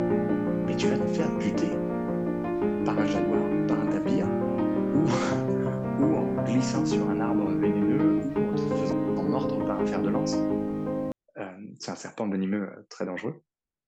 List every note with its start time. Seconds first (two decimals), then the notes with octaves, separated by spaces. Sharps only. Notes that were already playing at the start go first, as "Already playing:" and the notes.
Already playing: A#2 F3 D4
0.10 G#3
0.29 D4
0.46 F3
0.65 A#2
0.83 G#3
1.00 F3
1.18 A#3
1.36 F3
1.54 D4
1.71 F3
1.90 A#3
2.08 F3
2.26 D4
2.44 F4
2.62 G#3
2.80 D#3
2.98 D4
3.15 F4
3.33 G#3
3.51 D#3
3.70 D4
3.87 D#4
4.06 G3
4.23 A#2
4.41 C4
4.58 D#4
4.76 G3
4.95 A#2
5.13 C4
5.31 C3
5.48 G3
5.66 C3
5.84 A#3
6.02 C3
6.20 G3
6.37 C3
6.57 A#3
6.74 D#3
6.91 G#3
7.10 D#3
7.28 D#4
7.46 D#3
7.63 G#3
7.81 D#3
7.99 D#4
8.18 D#4
8.36 G#3
8.53 D3
8.71 C4
8.89 D#4
9.07 G#3
9.25 D3
9.43 C4
9.60 D#4
9.79 G#3
9.97 D#3
10.14 C4
10.33 D#4
10.50 G#3
10.68 D#3
10.86 C4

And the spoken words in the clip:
mais tu vas te faire buter par un jaguar, par un tapir, ou ou en glissant sur un arbre vénéneux, ou en te faisant mordre par un fer de lance. Euh, c'est un serpent venimeux euh, très dangereux.